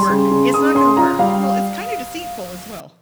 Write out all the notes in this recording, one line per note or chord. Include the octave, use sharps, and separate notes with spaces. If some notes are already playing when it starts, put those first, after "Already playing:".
Already playing: G3 C6
C#3
C#3
C#3 D#6
C#4 C6
F4 A#5
G3 F5